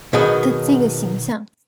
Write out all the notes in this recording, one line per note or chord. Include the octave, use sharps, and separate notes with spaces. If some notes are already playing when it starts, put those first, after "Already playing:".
B2 D#3 F#3 B3 G#4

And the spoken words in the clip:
的这个形象，